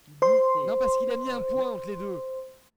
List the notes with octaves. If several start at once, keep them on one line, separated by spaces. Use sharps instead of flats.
C5 C6